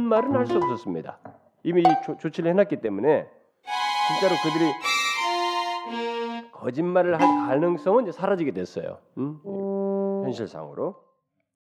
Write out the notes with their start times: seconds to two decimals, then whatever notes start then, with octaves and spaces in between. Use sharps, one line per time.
0.16 B5
0.31 A#2
0.49 F4
0.61 B5
1.85 F#5 G5
3.70 F#5 G#5 B5 C6
4.85 D6 E6 A#6 C7 D7
5.18 F4 A#5 C6
5.89 A#3
7.19 D4 G5 G#5 B5
9.47 G3